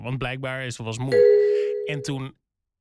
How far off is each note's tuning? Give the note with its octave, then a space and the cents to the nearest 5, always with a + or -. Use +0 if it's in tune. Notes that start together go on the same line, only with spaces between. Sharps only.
G#4 +0 B4 -30